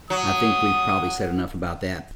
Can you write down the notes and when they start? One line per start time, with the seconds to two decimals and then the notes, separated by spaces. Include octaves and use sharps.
0.10 F#3 D#6